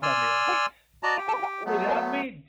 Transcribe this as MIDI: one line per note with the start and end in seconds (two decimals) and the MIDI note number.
0.03 0.66 74
0.03 0.66 80
0.03 0.66 84
0.03 0.66 88
0.03 0.66 89
1.03 1.17 66
1.03 1.17 74
1.03 1.17 75
1.03 1.17 81
1.03 1.17 82
1.18 1.63 67
1.18 1.63 79
1.65 2.22 54
1.65 2.22 57
1.65 2.22 59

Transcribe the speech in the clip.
Frandivel. Llame